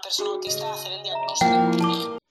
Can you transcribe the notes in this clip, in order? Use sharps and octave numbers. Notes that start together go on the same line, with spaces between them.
F#4 G#4
C#3 D#5
E5 A#5
E3 F3 A#3 G5
G2 A#3 A5 D6